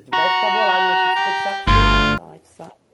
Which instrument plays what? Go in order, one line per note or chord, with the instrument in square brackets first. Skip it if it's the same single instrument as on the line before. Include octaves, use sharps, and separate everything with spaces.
[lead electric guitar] F#4 [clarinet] A#5
[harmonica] G4
[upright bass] G1 [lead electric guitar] D2 [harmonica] F4